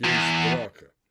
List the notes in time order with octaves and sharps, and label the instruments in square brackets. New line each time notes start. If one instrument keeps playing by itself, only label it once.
[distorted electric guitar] E2